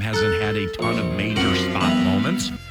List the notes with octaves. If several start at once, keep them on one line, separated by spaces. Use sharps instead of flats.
A4 A#5 F#6
A#1 C#6
F#2 F3 C4 C#4 A#4 F#5
D#3 F3 G3 B3 B4 E5 A#5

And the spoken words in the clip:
hasn't had a ton of major spot moments,